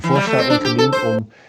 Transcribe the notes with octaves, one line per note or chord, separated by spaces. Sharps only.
E3
G3
A3
C4
D4
G4
A4
C5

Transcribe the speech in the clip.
voorstel ingediend om